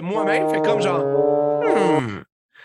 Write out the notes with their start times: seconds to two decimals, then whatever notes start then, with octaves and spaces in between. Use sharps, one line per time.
0.15 D#3
0.65 C#3
1.14 D3
1.64 D#3